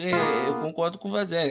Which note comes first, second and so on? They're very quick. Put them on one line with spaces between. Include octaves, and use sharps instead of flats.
F4 G#4 B3 A#3